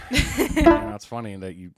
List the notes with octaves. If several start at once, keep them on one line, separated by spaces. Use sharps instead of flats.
E4
D4
C#4
E4
D4